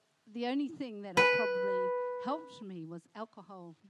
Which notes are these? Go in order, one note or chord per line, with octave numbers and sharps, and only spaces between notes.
B4